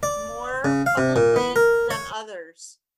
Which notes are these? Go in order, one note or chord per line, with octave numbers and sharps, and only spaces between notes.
D5
C#3
F5
C3
A#2
B3
A#4
C#5